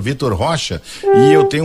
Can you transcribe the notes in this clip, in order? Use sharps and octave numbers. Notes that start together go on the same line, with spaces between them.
G4